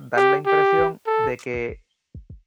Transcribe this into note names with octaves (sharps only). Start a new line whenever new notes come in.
G4
G4
A4